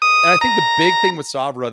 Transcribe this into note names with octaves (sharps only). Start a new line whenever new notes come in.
D#6
A#5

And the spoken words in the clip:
And I think the big thing with Savra